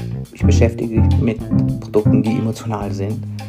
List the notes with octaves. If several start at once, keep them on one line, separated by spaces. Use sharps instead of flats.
F2 C3 G3 D4
F2 C3 G3 D4
C3 G3 C4
C3 G3 C4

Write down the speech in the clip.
ich beschäftige mich mit Produkten, die emotional sind.